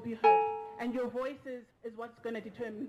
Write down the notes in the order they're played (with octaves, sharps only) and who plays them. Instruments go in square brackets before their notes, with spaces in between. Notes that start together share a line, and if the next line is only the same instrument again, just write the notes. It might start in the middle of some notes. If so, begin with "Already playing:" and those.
[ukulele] A4 G#5 A#5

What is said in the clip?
be heard. And your voices is what's going to determine